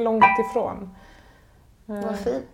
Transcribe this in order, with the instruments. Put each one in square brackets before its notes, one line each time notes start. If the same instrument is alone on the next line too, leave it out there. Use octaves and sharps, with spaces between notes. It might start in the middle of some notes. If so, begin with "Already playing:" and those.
[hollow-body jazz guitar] G5 B5